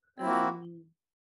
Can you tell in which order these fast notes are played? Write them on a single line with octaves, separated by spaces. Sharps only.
C4 E4 A#3 F#4